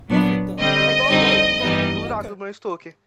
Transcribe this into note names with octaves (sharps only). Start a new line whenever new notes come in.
A#2 F#3 B3 D4
D3 G3 C4 D#5
F2 D3 G3 C4 D#4
G2 E3 G3 B3 D#4